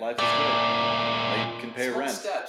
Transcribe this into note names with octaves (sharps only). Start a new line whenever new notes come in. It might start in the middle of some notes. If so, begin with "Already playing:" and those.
A#2 A3 D5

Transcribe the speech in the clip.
Life is good. I can pay rent. Small rent.